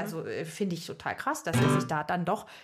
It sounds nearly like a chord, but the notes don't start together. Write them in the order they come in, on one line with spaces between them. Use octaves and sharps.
B2 G3 D3